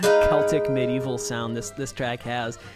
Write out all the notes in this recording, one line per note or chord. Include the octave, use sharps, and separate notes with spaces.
G#3 D#4 B4 F5